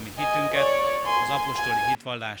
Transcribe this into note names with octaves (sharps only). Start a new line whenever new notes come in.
D#5 G#5
C#5 D5
G#5 C6
G#5